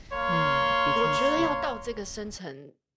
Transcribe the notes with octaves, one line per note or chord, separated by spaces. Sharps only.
A#3 C#5 F5 C6